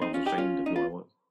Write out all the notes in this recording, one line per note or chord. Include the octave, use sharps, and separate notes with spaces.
C4 D#4
C#4 F4
D#4 G4
C#4 F4
D#4
F4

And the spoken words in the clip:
I was ashamed of who I was.